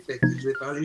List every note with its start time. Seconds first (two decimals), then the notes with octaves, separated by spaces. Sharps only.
0.22 C3 F3 A#3 D#4 G#6
0.38 A#6
0.55 F6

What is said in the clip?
faite. Je vais parler